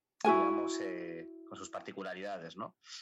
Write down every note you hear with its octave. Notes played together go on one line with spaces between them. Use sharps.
E4 F#4 A#4 G#5